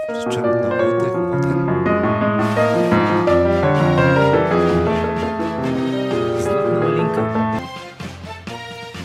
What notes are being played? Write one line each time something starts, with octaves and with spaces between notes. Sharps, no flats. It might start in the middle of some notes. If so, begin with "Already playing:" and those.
Already playing: D#5
A#3
B2
A#2 D5
A#2
C5
A#2 C#5
F#3
F3
C#3
F3
F#2
G#3 D#5
A2
G#3
A2
A#3 D#5
F3
G#2
F3
F2 D5
G3
D3 C#5
F2
C#3 C5
G3 A#4
E3 A4
F2 G#4
E2
A3
A3
A3
E3
C3
C3
G3
A#2 G#4
G3
G3 G#4
A#2
E3 G#4
A3
A2 A4
A3